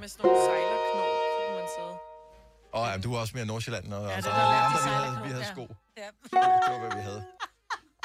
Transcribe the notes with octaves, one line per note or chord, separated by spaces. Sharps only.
F#4 A#4 C5 D#5
C5 G#5 A5 E6
F#4 F#5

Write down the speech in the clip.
Med sådan nogle sejlerknob, så kunne man sidde. Og ja, du er også mere Nordsjælland. Og Ja, det er der vi de andre, vi havde, vi havde ja. sko. Ja. sko. Det var, hvad vi havde.